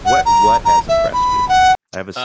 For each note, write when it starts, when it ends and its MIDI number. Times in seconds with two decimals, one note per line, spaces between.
0.05 0.20 78
0.25 0.56 82
0.65 0.79 82
0.88 1.06 76
1.12 1.47 83
1.48 1.71 78